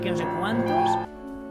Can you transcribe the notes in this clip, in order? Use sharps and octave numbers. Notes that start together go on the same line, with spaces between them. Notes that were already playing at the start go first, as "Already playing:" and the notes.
Already playing: A1 A2 F3
A1
A2 F3
G5
G#5
A5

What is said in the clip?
qué, no sé cuántos.